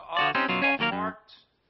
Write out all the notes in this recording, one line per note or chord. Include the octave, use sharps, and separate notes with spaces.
D3 F#4 D5
C4 C#4 D#4 G4 C5
F#2 B2 F#3 F4
C#4 C#5 F5 G#5
D#2 F#3 A#3 A#4 F5
F#2